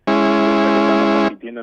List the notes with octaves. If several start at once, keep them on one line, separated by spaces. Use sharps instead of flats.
G#3 C#4 E4